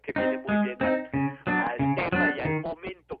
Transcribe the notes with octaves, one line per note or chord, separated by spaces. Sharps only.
C4 D#4
G#3
C4 D#4
C#3
F#3 B3 D4
C#3
F#3 B3 D4
D#3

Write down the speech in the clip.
que viene muy bien al, al tema y al momento